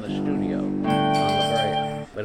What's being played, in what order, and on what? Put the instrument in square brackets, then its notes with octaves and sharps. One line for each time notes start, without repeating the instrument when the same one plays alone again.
[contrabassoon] G1
[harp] A2 D3 [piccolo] G5